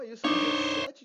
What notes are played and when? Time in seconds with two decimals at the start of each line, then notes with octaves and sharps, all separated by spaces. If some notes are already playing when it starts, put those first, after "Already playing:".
0.24 D4 D#4 C5 C#5